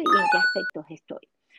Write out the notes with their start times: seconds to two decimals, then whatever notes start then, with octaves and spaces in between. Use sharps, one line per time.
0.06 D#6
0.13 A6
0.19 A5
0.25 G#5
0.32 F#6